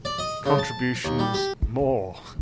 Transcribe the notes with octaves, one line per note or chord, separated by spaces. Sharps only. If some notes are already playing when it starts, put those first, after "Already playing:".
D5
D#5
C#3
A5
D#2
G3
G4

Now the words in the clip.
contributions more